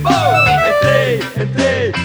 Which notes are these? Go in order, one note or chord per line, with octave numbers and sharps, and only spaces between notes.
F#5
E6
F#5
E5
D5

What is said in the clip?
Oh! Entrei, entrei,